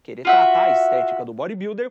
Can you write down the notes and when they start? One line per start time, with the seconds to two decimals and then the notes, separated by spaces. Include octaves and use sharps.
0.25 F4 F#4 E5